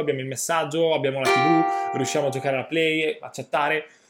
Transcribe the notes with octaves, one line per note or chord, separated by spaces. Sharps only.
F4 G4 A#4 G5